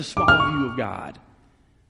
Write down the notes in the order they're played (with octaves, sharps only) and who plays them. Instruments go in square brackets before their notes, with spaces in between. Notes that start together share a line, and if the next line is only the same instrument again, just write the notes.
[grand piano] D6
F6
C#6